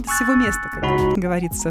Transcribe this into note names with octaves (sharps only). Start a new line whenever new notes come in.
G#5 C#6 E6 F#6 A6
C#2 D#4 F#4 B5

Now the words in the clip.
до сего места, как говорится